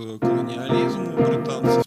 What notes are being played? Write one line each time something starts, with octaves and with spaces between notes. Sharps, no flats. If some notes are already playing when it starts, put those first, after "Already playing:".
C3 F3 A#3 F4 A#4
C3 F3 A#3 F4 A#4
C3 F3 A#3 F4 A#4
C3 F3 A#3 F4 A#4